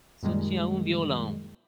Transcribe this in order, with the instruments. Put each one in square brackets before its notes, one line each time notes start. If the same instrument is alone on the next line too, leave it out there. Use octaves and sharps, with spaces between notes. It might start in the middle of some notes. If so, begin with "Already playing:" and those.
[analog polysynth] F#2 A#2 D#3 G3 G#3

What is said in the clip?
só tinha um violão,